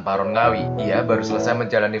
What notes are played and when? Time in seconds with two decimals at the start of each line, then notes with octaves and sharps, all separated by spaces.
0.14 B4
0.23 C#5
0.33 E5
0.42 E2 C#5 F#5
0.59 B2
0.77 A2 B4 E5
0.95 E3
1.12 A2 A4 C#5
1.29 E3 C#5 F#5
1.38 B4 E5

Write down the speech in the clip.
Paron Ngawi. Ia baru selesai menjalani